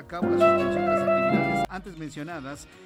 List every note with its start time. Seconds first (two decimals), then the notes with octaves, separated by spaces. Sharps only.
0.22 G2 G3 C4 F4
0.40 E5
0.58 C#5
0.76 F5
0.87 E5
0.97 C#5
1.07 E5
1.29 C#3 E3 G3 F5